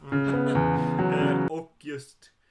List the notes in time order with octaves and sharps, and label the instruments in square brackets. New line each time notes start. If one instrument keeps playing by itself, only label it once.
[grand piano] C#3
B3
E2
E2
F#3
C#3